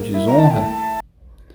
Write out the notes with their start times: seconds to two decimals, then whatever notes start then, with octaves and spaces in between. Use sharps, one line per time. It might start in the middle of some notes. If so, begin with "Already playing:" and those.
Already playing: A#3
0.14 E4
0.28 A#5
0.39 A5
0.51 A3 G5
0.61 A5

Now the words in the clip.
desonra?